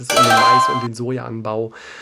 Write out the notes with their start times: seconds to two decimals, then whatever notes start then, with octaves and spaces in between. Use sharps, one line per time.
0.10 D5
0.17 E5
0.23 D5
0.30 G5
0.37 C6